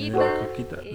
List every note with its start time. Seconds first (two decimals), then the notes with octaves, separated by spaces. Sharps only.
0.14 F#4 A4 C5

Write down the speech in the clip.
Viene la coquita,